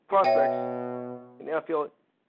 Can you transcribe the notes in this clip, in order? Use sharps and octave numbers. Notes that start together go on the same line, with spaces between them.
B2 C#5 E5 G5